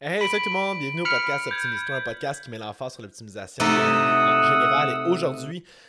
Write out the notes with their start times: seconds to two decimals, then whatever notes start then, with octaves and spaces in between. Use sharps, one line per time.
0.21 B5 B6 D7 F#7
1.05 B5 F6 C#7
1.51 G6 G#6
3.60 C3 A3 D#4 F#5 D#6 E6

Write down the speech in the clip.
Hey, salut tout le monde, bienvenue au podcast Optimise-toi, un podcast qui met l'emphase sur l'optimisation de la vie en général. Et aujourd'hui,